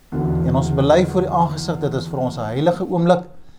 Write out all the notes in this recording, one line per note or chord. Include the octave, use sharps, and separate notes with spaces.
E2 B2 D3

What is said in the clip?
en ons bely voor U aangesig dit is vir ons 'n heilige oomblik